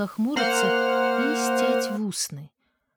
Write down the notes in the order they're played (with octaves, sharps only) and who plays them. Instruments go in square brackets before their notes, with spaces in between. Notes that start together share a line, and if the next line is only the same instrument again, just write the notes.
[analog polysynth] A#3 C5 F#5 F6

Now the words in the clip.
нахмурыцца і сцяць вусны.